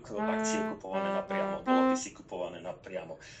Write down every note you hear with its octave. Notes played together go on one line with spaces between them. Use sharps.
A3
G3
G3
C4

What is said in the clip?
akcie kupované napriamo, dlhopisy kupované napriamo,